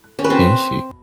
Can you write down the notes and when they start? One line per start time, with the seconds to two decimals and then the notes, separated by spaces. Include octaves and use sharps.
0.19 C#4
0.24 B4
0.30 C4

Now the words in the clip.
允许、